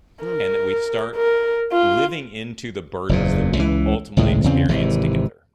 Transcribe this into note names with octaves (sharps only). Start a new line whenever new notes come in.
A#4
A#4
F4
F#1 E2 A#2
C#2 E3
G#1 C#2 A2 G#3
E2 C#3 C4
G#1 C3 E3